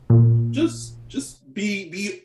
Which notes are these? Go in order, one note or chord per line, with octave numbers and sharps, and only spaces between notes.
A#2